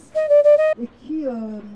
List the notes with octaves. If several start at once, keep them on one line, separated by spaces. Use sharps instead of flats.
D#5
D5
D5
D#5